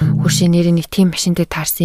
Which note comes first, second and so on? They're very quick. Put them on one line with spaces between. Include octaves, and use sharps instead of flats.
D#3 B2 G#3